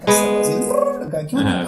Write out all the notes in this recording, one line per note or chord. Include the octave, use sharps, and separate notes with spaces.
G#3 B3